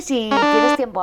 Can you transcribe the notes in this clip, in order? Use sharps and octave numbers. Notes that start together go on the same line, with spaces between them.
C#4
A#4
D4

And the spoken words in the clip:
si tienes tiempo